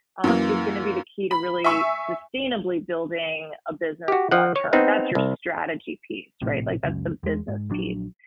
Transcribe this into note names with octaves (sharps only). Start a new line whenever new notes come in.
F#2 E3 A#3
B5
E5 G#5 C#6 E6
F#4 G4
F3 F#5
C#5
B3 C4 D#4
C2
A#1 A2 C3
C#2 F#2
E2 G#3
G#2
A#1 F#3 D4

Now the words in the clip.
Um, is going to be the key to really sustainably building a business long term. That's your strategy piece, right? Like that's the business piece.